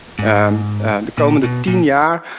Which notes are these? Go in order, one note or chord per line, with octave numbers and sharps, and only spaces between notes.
G#2
A#2
B2
A#2